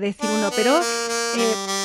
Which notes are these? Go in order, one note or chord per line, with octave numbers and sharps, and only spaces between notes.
D4
B3
A#3
A#3
G3
G3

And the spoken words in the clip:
decir uno, pero eh,